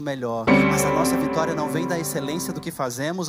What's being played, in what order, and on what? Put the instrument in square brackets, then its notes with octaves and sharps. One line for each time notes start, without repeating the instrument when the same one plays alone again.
[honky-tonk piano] D2 G3 C4 C#4 D5 C#7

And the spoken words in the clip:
melhor, mas a nossa vitória não vem da excelência do que fazemos